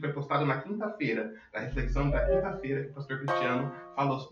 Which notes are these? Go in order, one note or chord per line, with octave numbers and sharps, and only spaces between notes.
F1
G1 D5 D#5
G4 C#5
F3 D#5 C#6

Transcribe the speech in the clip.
foi postado na quinta-feira, da reflexão da quinta-feira, que o pastor Cristiano falou